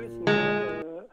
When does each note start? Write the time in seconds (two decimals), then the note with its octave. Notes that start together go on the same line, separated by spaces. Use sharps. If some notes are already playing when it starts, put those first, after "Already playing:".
Already playing: A#2
0.27 G#3